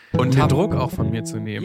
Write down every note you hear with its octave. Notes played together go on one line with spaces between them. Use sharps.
G#2 E3
F#2 C#3 E3
F#2 C#3
F#3
F#2 C#3 E3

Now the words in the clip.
Und um den hab- Druck auch von mir zu nehmen.